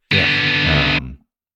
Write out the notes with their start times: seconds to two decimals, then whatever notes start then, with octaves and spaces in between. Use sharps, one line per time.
0.12 D3 B3